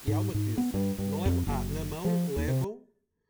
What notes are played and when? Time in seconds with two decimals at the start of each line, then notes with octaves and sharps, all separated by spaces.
0.07 G#2
0.34 G#2
0.58 B3
0.74 G2
0.98 G2
1.26 F2
1.47 F#1
2.05 F3
2.36 D#2
2.48 C3